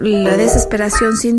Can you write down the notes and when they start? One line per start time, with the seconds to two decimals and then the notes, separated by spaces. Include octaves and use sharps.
0.11 G4 E5
0.24 F3 E4 B4 D5
0.46 G4 A4 A#4 D#5 E5 F#5
0.65 G4
0.93 D#6 E6 G6 A6 A#6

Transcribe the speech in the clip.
la desesperación sin